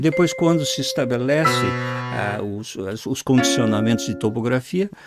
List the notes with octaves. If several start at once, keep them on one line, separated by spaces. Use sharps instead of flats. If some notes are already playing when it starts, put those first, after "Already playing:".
C5
B2 E6 B6
C#4 F4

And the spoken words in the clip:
depois, quando se estabelece ah, os, os condicionamentos de topografia,